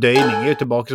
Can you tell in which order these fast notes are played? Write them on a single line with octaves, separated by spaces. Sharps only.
G#5 F#5 A4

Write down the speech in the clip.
døgning er jo tilbake